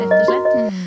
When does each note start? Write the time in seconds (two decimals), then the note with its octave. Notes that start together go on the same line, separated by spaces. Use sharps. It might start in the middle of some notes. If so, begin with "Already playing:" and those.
Already playing: A#4
0.11 D#5
0.28 F#4
0.45 D#5